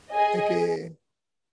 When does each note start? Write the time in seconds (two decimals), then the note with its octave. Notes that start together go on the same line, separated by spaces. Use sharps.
0.12 G#4 D#5 G#5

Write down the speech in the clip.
è che